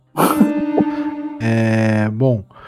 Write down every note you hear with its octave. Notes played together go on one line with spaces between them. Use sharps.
D4 D#4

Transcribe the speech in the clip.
É, bom,